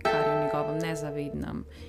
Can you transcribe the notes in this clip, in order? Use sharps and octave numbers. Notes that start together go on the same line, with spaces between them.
A4 E5 G5